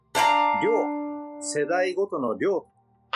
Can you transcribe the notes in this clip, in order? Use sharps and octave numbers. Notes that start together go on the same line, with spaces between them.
D4 F5 G5 A#5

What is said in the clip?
量、世代ごとの量、